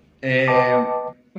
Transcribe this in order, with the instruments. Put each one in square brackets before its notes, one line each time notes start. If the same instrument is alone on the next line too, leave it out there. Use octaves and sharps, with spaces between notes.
[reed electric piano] B4 D#5 G5 A5 D6